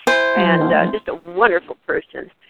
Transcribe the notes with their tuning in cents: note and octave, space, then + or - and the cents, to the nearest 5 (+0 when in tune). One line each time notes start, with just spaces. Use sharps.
E4 +0 C5 -5 G#5 -25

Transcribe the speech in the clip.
and uh, just a wonderful person.